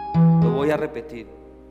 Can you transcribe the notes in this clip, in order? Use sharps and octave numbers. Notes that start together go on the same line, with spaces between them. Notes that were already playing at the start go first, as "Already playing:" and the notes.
Already playing: G#5
E3
G#3